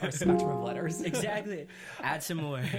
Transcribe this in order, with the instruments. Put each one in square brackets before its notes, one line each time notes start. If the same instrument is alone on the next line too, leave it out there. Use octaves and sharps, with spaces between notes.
[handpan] F#3 F4 G#4